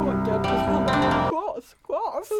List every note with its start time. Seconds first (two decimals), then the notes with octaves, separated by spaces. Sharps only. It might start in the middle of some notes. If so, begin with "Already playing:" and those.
Already playing: C2 G3
0.13 G2
0.31 G2
0.44 C2 G3 A3
0.67 C2
0.85 F1 C4
0.93 D4
1.02 F1 C4
1.11 A#3